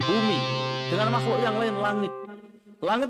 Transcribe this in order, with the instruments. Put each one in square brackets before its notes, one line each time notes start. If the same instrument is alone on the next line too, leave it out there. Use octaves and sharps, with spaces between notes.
[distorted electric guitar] G4 C5